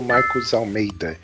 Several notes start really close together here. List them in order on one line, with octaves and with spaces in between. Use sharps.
A6 E6 C7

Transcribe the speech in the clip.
Marcos Almeida,